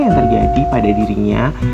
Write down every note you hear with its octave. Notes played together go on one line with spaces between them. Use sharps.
F5